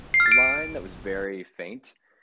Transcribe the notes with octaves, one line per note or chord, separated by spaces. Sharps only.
C7
F6
A6
D7